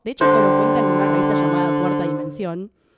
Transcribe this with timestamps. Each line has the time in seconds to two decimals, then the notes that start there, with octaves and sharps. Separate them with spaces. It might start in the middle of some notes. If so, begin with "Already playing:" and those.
0.21 D3 G3 C5